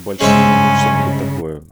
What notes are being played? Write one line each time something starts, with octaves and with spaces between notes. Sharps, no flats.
G2 C#3 G#3 C4 C#4 E5